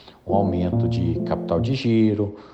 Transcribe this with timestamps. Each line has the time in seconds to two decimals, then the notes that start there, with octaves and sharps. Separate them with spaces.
0.29 F3 A3
0.72 A#2
1.15 F3 A3
1.58 A#2